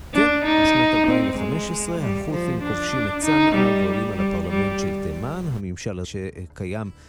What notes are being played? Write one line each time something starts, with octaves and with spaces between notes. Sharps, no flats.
D4
D#4
C4
G#3
G3
F3
D4
D#4
G3
G3
G3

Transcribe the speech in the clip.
כן, בשנת 2015 החות'ים כובשים את צנעא ועולים על הפרלמנט של תימן, הממשל שקיים